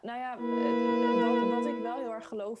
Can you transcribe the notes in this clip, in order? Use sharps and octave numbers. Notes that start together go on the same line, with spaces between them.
A#3 E4 B4